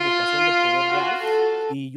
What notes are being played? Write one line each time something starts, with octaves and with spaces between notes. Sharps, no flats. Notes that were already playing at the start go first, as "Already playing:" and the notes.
Already playing: F4
F#4
A4